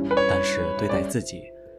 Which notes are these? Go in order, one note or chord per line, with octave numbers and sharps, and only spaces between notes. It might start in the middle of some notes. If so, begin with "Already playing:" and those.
Already playing: G2 E3 G3 C#4
B4
C#5
G3 C#4 G4 C#5 D5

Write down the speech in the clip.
但是对待自己，